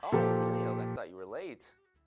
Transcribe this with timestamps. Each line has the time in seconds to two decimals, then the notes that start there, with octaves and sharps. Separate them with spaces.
0.12 A#2 F3 G4 A4